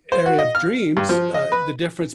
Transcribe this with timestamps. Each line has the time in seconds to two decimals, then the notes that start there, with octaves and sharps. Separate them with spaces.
0.12 C5
0.26 F#4
0.39 D#5
0.55 F6
0.97 G2
1.09 F3
1.34 D#5
1.52 B4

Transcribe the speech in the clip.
area of dreams, uh, the difference